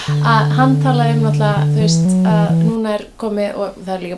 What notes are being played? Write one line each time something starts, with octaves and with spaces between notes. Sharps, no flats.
D3
D3
E3
F#3
E3
E3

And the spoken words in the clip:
að hann talaði um náttúrulega, þú veist, að núna er komið, og það er líka